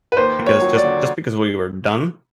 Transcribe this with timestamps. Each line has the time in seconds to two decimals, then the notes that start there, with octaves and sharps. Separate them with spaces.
0.12 B4
0.17 D#2 C5
0.39 D#2
0.47 C#5
0.61 F#3
0.77 D5
0.84 D3